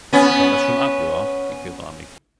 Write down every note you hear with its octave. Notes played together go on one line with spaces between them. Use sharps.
B3 C#4